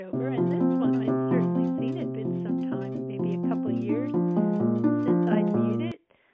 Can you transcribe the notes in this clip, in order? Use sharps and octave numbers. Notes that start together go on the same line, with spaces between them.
C3
F3
C4
C3
C3
F3
C4
C3
C3
F3
C4
C3
C3
F3
C4
A#2
D4
F3
G#3
A#2
D4
F3
G#3
A#2